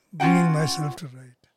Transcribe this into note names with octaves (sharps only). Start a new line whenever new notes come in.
C#4 F4 F#4 F#5 G5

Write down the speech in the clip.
bringing myself to write.